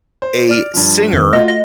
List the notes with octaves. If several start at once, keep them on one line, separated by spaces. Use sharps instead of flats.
C5
D5 F6 D7
G2 F3
F2 D#3
A3 F4 F#4 D#5
D#5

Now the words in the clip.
a singer